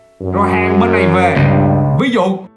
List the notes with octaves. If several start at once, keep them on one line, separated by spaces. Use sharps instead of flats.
F#2
C#2 G2